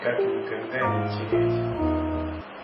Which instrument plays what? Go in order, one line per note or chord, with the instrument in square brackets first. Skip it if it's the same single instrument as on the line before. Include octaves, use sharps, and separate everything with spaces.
[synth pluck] G4
[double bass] G#2 [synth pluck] F5 A#5 D6
[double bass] A#1 [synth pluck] F4 E5
[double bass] E2 D#4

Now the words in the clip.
как никогда не терять